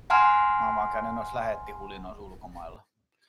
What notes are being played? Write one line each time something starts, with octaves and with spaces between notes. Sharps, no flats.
F#5 G#5 A#5 C6 F6